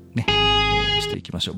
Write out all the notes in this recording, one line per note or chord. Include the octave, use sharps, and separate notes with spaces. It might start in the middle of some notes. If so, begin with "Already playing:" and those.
G#1 G#4